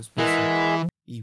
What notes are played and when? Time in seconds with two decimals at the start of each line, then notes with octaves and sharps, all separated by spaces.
0.18 E3 G#3 E4 G#4 A#4 E5 F#5